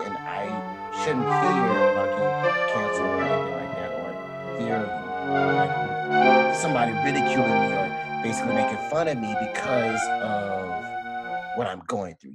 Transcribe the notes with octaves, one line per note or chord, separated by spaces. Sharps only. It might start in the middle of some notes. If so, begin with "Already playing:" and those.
Already playing: A4
D3
F#3
G2
G2 A4
D3 G#4
G4
F#3 F#4
G4
G2 C5
G2
D3
F3 D5
G#3
F#2
C#3 E5
F3
G#3
F#2
C#3
F3
G#3 F#5
F#2
C#3
F5
D#3 F#5
D2
D2
F#5
C3 G5
D#3
D2
D2
C3
D#3
D2
D2
C3
G#3 G5
A#2
A#2
F3 G5
F#5
G#3 G5
D#5
A#2 E5
F5
A#2 F#5
F3
G#3
A#2
A#2
F3